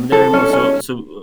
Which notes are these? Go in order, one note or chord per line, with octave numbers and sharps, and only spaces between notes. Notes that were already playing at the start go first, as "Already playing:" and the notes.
A4
C#4
C#4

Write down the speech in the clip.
Men däremot så, så,